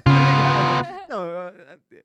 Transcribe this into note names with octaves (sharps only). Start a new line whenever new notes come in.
C#3 B3 F4